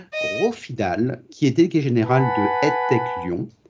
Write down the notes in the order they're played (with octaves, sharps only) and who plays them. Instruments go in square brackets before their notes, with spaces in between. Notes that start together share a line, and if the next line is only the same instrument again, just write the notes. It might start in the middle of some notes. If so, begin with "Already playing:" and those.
[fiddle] D#5
[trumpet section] B4 F#5 G#5 A5 B5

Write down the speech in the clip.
Rofidal qui est déléguée générale de EdTech Lyon.